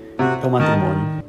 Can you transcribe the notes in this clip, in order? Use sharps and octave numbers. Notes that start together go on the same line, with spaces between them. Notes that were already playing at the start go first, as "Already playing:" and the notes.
C3 F#4
D#3 A#4 D#5 A5